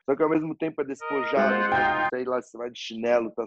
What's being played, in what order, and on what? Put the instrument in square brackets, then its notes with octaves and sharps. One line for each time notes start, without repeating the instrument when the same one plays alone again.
[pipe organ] A#4 D#5
[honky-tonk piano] G#3 [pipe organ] F4 C5 F#5
[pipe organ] D#4 F4 [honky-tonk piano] G5 G6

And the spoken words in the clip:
Só que ao mesmo tempo é despojado, então sei lá, você vai de chinelo, tá